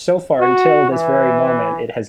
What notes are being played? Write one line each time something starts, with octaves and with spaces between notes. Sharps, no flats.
F#4
E3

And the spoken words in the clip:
so far until this very moment it has